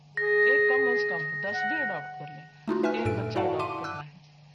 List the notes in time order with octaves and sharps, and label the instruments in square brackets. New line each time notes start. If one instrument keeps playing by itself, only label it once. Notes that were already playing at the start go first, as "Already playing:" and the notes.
[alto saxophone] G#4 [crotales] A#6
[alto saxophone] F#5
[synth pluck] A3 D#4 F4 F#4
B4 E5 G#5 F6 F#6
G2 A#2 A4 D7
E4 F#4 D5 F5 F#5 A5
E5 A5 C6 D6 D#7
E6 F#6